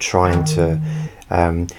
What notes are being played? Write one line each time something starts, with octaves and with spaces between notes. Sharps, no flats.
E3
D#3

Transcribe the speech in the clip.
trying to um,